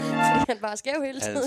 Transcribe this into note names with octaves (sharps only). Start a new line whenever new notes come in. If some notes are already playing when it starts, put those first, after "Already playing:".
Already playing: D#3 A#3 C#4
F5 A5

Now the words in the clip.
fordi han bare skæv hele Han tiden.